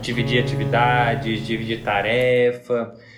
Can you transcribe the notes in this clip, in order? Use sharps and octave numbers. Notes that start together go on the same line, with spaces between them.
A#1 C#3